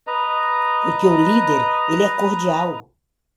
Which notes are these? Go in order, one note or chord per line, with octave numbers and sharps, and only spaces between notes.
B4 D#5 A#5